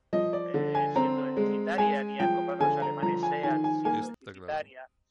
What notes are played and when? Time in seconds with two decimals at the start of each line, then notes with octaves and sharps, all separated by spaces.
0.13 F3 D#5
0.33 D5
0.54 D3
0.75 G#5
0.95 C4 A#5
1.37 G#3
1.78 G#3 G#5
2.20 F3 G5
2.60 D3 G#5
2.82 A#5
3.03 F3 A#5
3.23 G#5
3.43 D#3 G#5
3.64 G#5
3.85 A#3 G#5